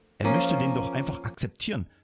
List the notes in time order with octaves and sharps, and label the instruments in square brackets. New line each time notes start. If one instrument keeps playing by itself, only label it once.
[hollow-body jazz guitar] F3 A#3 C#4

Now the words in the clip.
er möchte den doch einfach akzeptieren.